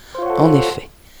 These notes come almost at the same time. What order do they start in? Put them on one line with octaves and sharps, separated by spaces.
C5 F4 C#5 F#5 A4